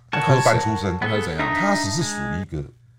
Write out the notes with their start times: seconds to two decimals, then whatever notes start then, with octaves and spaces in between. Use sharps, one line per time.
0.13 A#4 C#5 F#5 A5 C#6
1.02 B3 G#4 A4
1.39 D4 D#4 E5 A#5 D#6
2.01 G#3